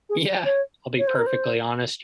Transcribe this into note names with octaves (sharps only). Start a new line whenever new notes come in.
G#4
C#5
C#5
C5
A#4
C5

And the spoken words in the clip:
Yeah, I'll be perfectly honest.